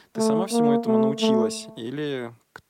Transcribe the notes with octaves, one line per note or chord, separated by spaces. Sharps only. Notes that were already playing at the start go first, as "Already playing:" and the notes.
A3
A#3
A3
A3